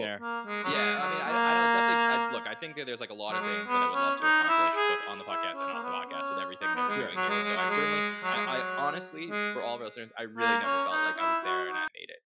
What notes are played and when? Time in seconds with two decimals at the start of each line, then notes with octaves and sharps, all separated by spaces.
0.21 A#3
0.46 G#3
0.64 F#3
0.74 G#3
1.00 F#3
1.28 A#3
3.31 F#3
3.41 G#3
3.68 B3
3.95 C#4
4.22 D#4
4.43 D#4
4.49 E4
4.75 G#4
5.29 E4
5.56 C#4
5.73 A#3
5.83 B3
6.09 C#4
6.62 D#4
6.76 B3
6.89 G#3
7.16 F#3
7.29 G#3
7.43 G#3
7.56 F#3
7.70 G#3
8.23 F#3
8.35 G#3
8.47 F#3
9.30 G#3
10.38 A#3
10.64 C#4
10.91 D#4
11.19 E4
11.45 F#4
11.71 D#4